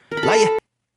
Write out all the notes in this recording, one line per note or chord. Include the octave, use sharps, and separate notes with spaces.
A#4
B5
A4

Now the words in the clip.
来也。